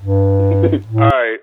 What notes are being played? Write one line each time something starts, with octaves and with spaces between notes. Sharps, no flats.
G2
A2